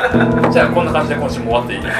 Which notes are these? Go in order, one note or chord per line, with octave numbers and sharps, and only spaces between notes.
B2 E3 A#3 E4 A4 D#5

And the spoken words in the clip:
じゃあこんな感じで今週も終わっていきましょう。